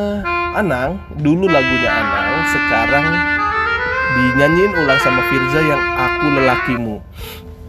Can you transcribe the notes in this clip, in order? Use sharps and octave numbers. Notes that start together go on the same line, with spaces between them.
F4
E4
D4
C#4
D4
D4
D4
G#4
A4
A#4
B4
C5
C5
B4
A#4
F4
F4
F4
E4
F4
F#4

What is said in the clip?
Anang, dulu lagunya Anang, sekarang dinyanyiin ulang sama Firza yang aku lelakimu.